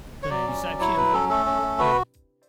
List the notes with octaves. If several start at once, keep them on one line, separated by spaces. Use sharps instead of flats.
C#5
F#3 D5
C#4
F#3
E4 C#5
F#3 B4
C#4 A4
A3 A4
C#4
A3
F#4 B4